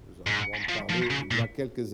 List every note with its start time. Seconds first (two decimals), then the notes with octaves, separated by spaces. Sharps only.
0.27 G#2
0.69 F3
0.89 F3
1.10 C#3
1.31 A#2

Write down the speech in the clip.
Nous en avons parlé il y a quelques